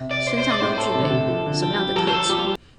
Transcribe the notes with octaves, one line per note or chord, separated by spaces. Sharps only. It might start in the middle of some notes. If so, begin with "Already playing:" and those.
Already playing: C3
D5
C5
C5
D5
A2 C5
A4
C3
D3
C3
F3
D3
F3 G4
F3
G3
F3 A4
C5
A4
G3 G4
F4